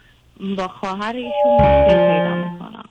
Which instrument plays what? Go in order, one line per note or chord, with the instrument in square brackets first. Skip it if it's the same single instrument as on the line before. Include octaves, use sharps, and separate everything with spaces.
[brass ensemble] D5 G#5
[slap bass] C#2 C#3
F3